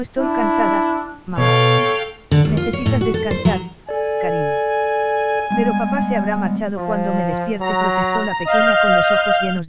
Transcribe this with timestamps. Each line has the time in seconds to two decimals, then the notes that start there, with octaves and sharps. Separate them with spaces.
0.19 D4 E4
1.38 B2 A4 C#5 F5 G5
2.31 D3
2.45 D#2
2.57 F4
2.73 C#5
2.86 A2
3.01 F#4
3.14 A4
3.31 C5
3.45 F#3
3.89 A4 D5 G#5
5.51 G3 G#3 B3
6.78 F3
7.61 F#3 A#5
8.47 D#5 F5 F6 G6